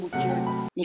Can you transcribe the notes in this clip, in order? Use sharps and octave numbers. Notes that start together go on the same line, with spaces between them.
C3 F#3 A3 F#5
G5
B5